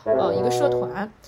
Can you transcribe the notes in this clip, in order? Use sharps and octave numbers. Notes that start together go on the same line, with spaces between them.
A2
C3
A#2
G2
B2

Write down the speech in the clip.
呃一个社团。